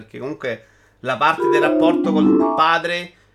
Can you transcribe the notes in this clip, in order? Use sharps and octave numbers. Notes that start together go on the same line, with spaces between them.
F4 G4 G#4 A#4 B5
D#4 F4 C5 C#5 E5
C4 D4 F4
G3 B3 D#4
C4 D4 E4 F4 G4 A4
E5 G#5 A#5 C#6 D6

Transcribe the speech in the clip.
Perché comunque la parte del rapporto col padre,